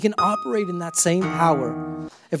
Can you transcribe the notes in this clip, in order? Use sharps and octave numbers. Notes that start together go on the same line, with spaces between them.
D#6
E2 D#3 F#5